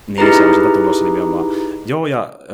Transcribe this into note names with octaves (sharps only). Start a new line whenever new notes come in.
D#4 E4 G4 G#4 B4 A#5